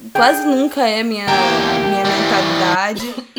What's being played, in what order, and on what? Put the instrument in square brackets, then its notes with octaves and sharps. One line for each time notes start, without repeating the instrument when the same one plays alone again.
[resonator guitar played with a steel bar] G#4 G5
[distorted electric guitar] E2 G5 [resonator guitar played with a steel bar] A#3 [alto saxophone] G4
[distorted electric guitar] E3 G3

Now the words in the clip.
Quase nunca é minha, minha mentalidade,